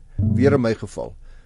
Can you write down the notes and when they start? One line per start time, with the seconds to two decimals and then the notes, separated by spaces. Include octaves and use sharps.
0.19 G2
0.22 A3
0.26 B2
0.30 G3